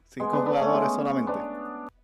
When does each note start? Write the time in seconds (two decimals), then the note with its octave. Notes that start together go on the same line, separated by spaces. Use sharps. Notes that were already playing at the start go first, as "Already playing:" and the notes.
0.20 G#3 B3
0.33 B3 D4
0.46 B3 D4
0.60 A3 C#4
0.73 G#3 B3
1.27 B3 D4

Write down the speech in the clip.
¿Cinco jugadores solamente?